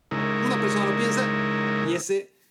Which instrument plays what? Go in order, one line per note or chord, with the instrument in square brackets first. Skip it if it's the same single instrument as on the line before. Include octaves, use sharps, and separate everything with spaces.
[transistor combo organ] C#3 G#3 D#4 E4 A#4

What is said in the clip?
Una persona lo piensa y ese